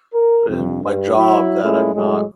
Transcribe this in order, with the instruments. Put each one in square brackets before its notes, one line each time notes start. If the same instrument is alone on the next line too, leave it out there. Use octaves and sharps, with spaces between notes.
[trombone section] A#4
F2 C3
G2
F#3 E4
A#2 G#3 A3 C#4 E4
C2 A2 F#3 G#3